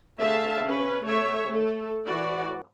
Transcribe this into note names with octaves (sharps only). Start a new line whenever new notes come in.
D3 A3 G#4 E5 F5 A5
C#4 B4
A3 C#5 E5
A3 A4
E3 F#4 D5